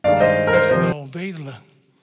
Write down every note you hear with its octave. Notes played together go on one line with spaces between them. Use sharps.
G2 D#3 G#3 D5 F5
C5 D#5
A#4
C5
C3 F3 C5